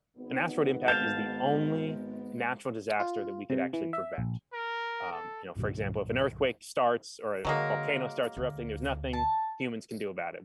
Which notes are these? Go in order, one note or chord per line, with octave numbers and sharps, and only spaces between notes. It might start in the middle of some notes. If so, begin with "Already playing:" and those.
G#1 G#2 B3
G#3 F5 A5 G6
F4
C3
E3
E5
A#1
A#4
A4
C2 G2 A#2 D3 F#3
D3 F#3 G#3 A#3
D2
A5